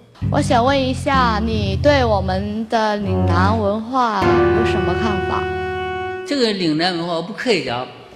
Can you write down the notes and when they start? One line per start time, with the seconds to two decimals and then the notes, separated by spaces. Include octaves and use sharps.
0.22 C2 G2 D3 G3
0.67 F1
1.13 D2 F3 A3
1.52 E2 G2 C3
3.02 F#2
4.22 E2 G2 A#2 D#3 G3 B3 F4 F#4